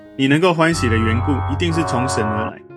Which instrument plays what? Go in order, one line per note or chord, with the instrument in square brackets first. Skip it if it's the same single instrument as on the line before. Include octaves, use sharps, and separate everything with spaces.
[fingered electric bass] F#1 [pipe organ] G2 E6
[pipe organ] D#2 C#6
F#2 A#2 F#4